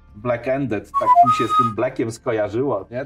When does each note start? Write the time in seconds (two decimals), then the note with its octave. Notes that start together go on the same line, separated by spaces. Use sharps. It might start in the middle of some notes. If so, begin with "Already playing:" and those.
0.95 C#6
1.05 B5
1.15 F5
1.25 D#6